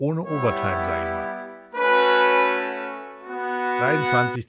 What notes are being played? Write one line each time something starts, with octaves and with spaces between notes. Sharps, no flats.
G3 B3 E4 G4 C#5
A3 C#4 F#4 B4
B3 F#4
F#5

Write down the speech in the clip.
ohne Overtime, sage ich mal. 23